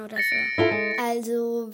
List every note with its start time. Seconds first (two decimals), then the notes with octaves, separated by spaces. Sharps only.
0.16 A6 A#6 C#7
0.32 D7
0.58 E4 F4 A4
0.71 G#3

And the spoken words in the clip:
oder so. Also,